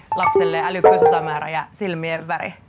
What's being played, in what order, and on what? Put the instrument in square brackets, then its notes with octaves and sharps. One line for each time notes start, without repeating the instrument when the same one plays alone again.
[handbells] A5
A5 D6 C#7
G4
A4 C5 D#5 F#5 A#5
A#4 G5